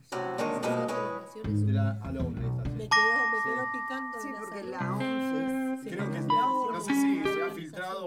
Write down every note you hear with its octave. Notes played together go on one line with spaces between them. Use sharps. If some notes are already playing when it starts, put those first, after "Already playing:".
A2 C3 C4 C#4 F#4
A#2 D3 D#3 G#3 A#3 C#5
G2 B2 F3 G#3 A#3 D#4
G#3 E4 G#4 B4 C#5
G#2
E2
E2 B3
B1
D3
A5 D6 A#6
C2
C4
C#2
B5
C#4
G4